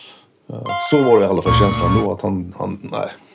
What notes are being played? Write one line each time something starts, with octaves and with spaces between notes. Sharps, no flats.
F5 C6
D2 A#2 C#6